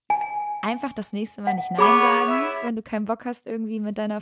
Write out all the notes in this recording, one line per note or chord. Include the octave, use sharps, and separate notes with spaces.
G#5
F#5
B3 G#4 C#5 B5 D6
E4 E5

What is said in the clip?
einfach das nächste Mal nicht Nein sagen, wenn du keinen Bock hast, irgendwie mit deiner